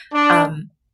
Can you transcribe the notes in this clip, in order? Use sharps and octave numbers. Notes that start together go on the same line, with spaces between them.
D4